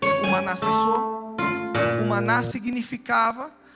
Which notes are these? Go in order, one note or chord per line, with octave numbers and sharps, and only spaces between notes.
C#5
G#5
A3
F4
A#2